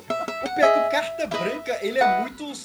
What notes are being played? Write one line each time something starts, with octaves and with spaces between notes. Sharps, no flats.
E5
E5
F#5
G#4 D#5 E5
E4 B4 D#5 E5
E4 B4 D#5 F#5